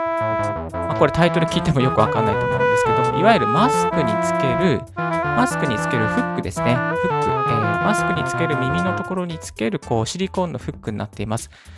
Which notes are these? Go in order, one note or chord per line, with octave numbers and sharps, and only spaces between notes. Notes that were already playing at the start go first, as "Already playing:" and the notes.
Already playing: E4
A2
G#2
E2
F2 E4
A2
E3
F3
E3 G#4
D3 G#4
B4
C3 A4
B2 B4
C3
B4
B2 A4
A2
B2
C3 A4
G#4
D3
A4
F3
F3 E4
E3 F4
E4
D3 F4
E3 D4
E3
E3
F3
E3 E4
D4
B4
D3 A4
C3
G#4
D3
E3 F4
E3
F4
E3
C3 F4
B2
B2
F2
G#2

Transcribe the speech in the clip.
まあ、これタイトル聞いてもよくわかんないと思うんですけども、いわゆるマスクにつける、マスクにつけるフックですね。フック。えー、マスクにつける耳のところにつけるこうシリコンのフックになっています。